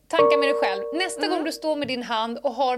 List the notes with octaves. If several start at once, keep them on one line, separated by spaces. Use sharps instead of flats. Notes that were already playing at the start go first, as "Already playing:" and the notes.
A#4 D5 C#6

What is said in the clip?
tankar med dig själv. Nästa mm. gång du står med din hand och har